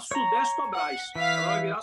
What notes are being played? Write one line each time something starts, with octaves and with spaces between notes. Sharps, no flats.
C#5 A#5
F#5
E3 F5 B6